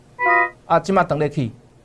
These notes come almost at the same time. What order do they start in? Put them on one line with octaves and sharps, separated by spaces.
B4 F#4 F4 D#5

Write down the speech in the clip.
啊，今麦等你去。